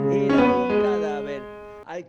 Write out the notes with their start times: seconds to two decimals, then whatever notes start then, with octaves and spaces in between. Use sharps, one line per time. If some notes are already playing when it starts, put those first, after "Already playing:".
Already playing: C#3 G#3
0.29 C#4
0.38 B3
0.70 G#3